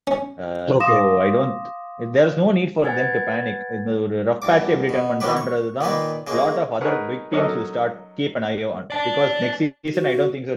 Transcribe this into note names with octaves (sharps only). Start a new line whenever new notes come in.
C#4
F5 C6 D6 D#6 A#6 E7
B4 F#5 G#5 G#6 A6
E2 G2 D6
B2
D#3 E3 F#3 G4 B4
C#6
A#2 D#3 A#3 B4
C#3 G#3 A#3
D#4 G#4 A#4 B4 C#5 F#5
F#3 C#4 D#4 A4 A#4 D#5
D5 A5
F#4